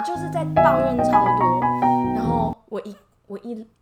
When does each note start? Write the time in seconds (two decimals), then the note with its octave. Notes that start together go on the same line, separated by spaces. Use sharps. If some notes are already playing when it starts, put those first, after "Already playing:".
Already playing: G#5
0.15 G#1
0.35 D#3
0.56 B1 E5 G#5
0.78 B1
0.98 B1 D#5 G5
1.13 G#5 B5
1.20 B2
1.26 G#5 B5
1.41 B2 A#5 C#6
1.62 B2 G#5 B5
1.82 B2 G5 A#5
2.03 B1
2.24 E1